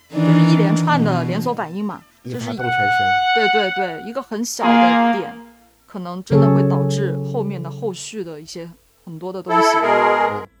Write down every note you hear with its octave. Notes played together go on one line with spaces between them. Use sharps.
D#3 E3 D4
B2
F#5
A#3 F4 G#4
C#3 F#3 G#4 A4 C#5
E4 A4
B2 G#3 G#4 A#4